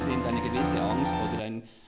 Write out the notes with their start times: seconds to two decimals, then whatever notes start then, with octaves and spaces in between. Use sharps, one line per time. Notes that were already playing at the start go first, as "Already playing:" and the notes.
Already playing: E2 D3 F3 A5
0.10 C6
0.33 A#5
0.56 E2 D3 F3 G5
0.90 A#5
0.99 A5
1.05 G5
1.13 A5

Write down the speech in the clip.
sind, eine gewisse Angst oder ein,